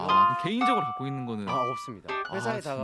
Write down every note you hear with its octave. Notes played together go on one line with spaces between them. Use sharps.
F4 C6 D#6
F#5 D6 E6
B5 D6
D4 D#4 G4
F#6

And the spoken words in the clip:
아, 개인적으로 갖고 있는 거는 아, 없습니다. 회사에다가